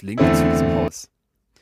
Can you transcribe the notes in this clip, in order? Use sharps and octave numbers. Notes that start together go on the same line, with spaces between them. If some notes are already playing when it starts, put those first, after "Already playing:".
E2 D3 A3 C4 E4